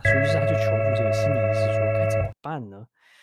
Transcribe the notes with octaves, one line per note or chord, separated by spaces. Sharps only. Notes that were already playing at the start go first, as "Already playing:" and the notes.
G#2 C#5 E5